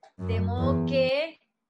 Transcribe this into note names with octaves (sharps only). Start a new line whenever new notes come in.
F#2
E2